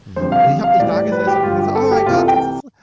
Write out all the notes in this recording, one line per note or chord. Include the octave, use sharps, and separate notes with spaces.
F2 D3 G3 C5
F5
F5
A2 E3 G3 D5
D5
B4
G4
G2 D3 G3 F4
G4
A4
G4
C2 C3 E3 F4
A4
G5